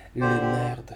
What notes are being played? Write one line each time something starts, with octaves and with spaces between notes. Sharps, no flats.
D3 G4 C5
G4